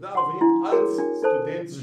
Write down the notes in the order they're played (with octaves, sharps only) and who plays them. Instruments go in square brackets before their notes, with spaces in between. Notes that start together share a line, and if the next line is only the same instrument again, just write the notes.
[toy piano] F#5 C6
D4 E4
F#4 G#4 A#4 C#5 G5
D4 G5
D4 A4 C5 A5